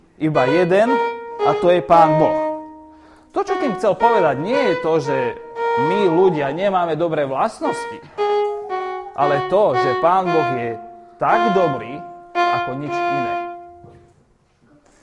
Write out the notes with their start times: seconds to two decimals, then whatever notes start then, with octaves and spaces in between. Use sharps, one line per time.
0.35 B4
0.87 A#4
1.40 G#4
1.91 D#4
3.48 F#4
4.01 A#4
4.53 B4
5.05 A#4
5.57 A#4
7.65 A#4
8.18 G#4
8.70 F#4
9.22 F#4
9.74 F#4
10.26 F4
11.30 F4
12.35 F4
12.88 F4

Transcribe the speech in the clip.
iba jeden, a to je pán Boh. To, čo tým chcel povedať, nie je to, že my ľudia nemáme dobré vlastnosti, ale to, že pán Boh je tak dobrý, ako nič iné.